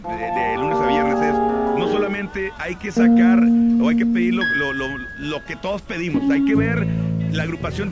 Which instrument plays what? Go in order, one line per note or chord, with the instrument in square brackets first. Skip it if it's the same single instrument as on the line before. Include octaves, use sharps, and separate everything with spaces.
[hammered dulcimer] F3
A5
G3
D4
A#3
A#4
G#4
G#5
C3
B5
D#3
[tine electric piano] A#3
G#6
[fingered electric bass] C#4
A1
E1